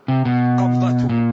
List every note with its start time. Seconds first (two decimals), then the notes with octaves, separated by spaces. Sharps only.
0.08 C3
0.25 B2
1.09 A#2